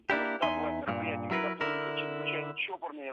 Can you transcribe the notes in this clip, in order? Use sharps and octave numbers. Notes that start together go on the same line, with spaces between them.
A#3 D4 E4 G4
E2 D#4 E5 G#5 C6
G2 A#2
F#3 E4 A#4 B4
D3 E4 A#4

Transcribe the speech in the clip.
потому что, да, бывают мероприятия, когда публика чрезвычайно чопорная,